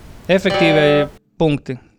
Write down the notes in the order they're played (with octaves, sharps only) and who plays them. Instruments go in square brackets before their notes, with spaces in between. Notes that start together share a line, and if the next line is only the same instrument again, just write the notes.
[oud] F#3 G3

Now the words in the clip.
efektīvai punkti.